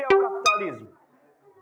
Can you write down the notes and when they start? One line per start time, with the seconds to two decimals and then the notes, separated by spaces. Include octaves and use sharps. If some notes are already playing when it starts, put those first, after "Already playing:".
0.10 G4
0.46 D#6